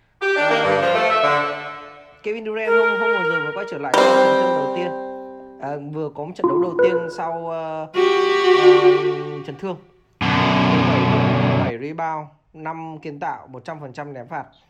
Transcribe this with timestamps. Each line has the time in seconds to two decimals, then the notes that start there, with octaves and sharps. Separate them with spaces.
0.21 G4
0.36 D4
0.50 A#3
0.64 G2
0.81 F3
0.95 A3
1.10 E5
1.23 D3
2.65 A#4
3.94 G3 C4
6.44 F4
6.79 B4
7.95 F#4 G4
10.22 F#2 B2 D3